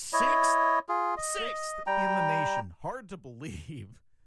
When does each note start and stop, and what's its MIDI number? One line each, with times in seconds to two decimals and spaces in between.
0.13 0.79 64
0.13 0.79 73
0.13 0.79 75
0.89 1.15 65
0.89 1.15 68
1.17 1.83 75
1.87 2.60 55
1.87 2.60 79
1.87 2.60 82